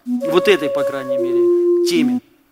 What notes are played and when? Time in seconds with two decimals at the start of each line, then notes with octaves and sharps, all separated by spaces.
0.06 B3
0.21 C#5
0.78 C#5
1.18 F4
1.95 B3